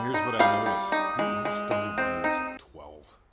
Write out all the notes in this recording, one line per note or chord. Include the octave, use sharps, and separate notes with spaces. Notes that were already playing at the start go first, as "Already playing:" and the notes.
Already playing: G3
D#4
G3 F5
G3
D#4
G#3
G#3
G#3
C4
D#4